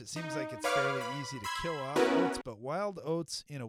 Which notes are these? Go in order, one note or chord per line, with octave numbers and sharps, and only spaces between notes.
D#4
B4 C#5 F5 D6 F6
B5
B5 C6 E6 G#6
B3 C#4 E4 F#4 A#4 B4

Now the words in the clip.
It seems like it's fairly easy to kill off oats, but wild oats in a